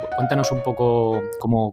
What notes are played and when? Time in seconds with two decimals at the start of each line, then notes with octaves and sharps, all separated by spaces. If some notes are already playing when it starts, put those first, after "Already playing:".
Already playing: D#5
0.12 F#5
0.22 F5
0.33 D#5
0.43 C#5
1.14 A#4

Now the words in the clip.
Cuéntanos un poco cómo,